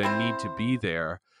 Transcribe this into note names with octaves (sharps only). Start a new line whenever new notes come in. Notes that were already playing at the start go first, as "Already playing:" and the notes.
C4 E4 C5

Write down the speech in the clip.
and need to be there